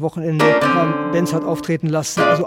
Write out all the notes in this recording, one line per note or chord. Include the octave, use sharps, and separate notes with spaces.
A3 A#3 C#4 D4 F4 A#4
D3 C4 C#4
A#2 G#3 C#4 F4 D5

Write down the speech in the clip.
Wochenende haben Bands hat auftreten lassen. Also